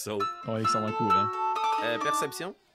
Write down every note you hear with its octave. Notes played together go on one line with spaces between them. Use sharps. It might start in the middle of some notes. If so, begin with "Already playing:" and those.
F4 E6
C4
F4 E6
A4
F#4 E6
A4
A4 D#6
D6
D#6
D#4
D4 D6
F#4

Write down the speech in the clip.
sauve. ouais, ils sont en courant. Euh, perception?